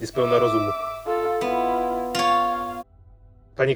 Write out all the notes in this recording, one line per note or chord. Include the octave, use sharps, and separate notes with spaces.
E5 D6
F4 A4
B3 E4 F4
F4 C#5 F5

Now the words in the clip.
niespełna rozumu. Panie